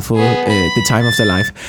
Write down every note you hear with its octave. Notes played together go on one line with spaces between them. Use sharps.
B3 G#4
B5
A6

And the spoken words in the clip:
fået øh, The Time of Their Life.